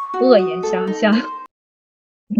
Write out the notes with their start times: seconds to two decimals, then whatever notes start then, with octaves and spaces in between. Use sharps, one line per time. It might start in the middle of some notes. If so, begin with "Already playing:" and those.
Already playing: C#6
0.14 F#4
0.39 D#5
0.63 A4
0.87 D#4
1.12 C5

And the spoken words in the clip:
恶言相向。